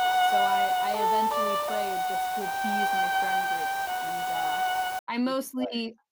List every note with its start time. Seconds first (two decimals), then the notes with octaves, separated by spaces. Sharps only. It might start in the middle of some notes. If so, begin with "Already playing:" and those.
Already playing: F#5
0.97 A4
1.34 D5
1.71 F#5
2.44 G5
3.91 F#5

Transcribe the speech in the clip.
So I I eventually played just to appease my friend group, and uh, I mostly